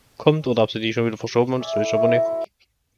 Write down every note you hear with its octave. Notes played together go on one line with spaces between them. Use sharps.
C#5 D5 E5 G#5
A3 E4
C#5
F#3 E4 D#5
E4 C6